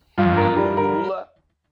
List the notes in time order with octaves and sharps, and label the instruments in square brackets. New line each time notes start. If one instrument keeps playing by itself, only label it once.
[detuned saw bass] G2 [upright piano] F4
[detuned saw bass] F2
[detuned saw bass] G2 [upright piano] A#4
[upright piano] G3
A#4